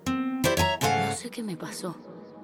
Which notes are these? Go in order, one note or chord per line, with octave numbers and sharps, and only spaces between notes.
C4
E4 G4 C5 D5
C#5 E5 G#5 A#5
G#2 C#3 A3 B4 F5 F#5